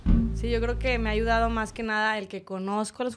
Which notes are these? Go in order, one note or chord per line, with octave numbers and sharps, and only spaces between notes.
A1 E3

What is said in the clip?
Sí, yo creo que me ha ayudado más que nada el que conozco a las